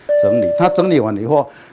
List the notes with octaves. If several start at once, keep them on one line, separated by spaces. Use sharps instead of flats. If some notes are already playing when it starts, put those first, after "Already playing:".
D5